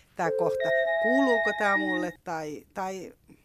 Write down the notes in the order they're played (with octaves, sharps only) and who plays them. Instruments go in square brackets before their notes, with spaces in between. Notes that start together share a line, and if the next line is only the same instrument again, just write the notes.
[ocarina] A4 [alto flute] C5
[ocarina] E5 [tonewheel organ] A#6
[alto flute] G#5
[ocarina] D#4